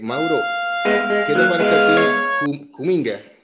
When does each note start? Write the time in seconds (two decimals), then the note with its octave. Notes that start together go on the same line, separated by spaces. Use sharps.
0.10 F5
0.85 G#3 B3
1.10 G#3
1.35 F#3 A#3
1.60 G#3 B3 F5
1.97 C#5